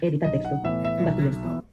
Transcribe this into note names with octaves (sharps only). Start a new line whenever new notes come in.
B1 D#5
F#5
A2 E3 B3 E5
E5
B1
E3 B3